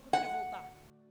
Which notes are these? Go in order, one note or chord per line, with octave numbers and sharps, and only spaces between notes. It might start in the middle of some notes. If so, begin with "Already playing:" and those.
F#5